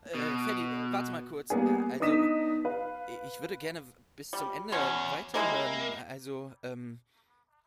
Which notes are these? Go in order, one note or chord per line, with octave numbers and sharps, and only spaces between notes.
B2
G3 A#3 B3 G#4
B3 D4 D#4 D#6 B6 E7
B4 F5
G3
E2 B2 C#4
G3 G#3 A#3 E4